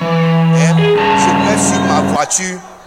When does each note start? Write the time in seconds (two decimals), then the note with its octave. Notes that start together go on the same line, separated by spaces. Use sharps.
0.01 E3
0.79 G#4
0.95 G2 C#3 A5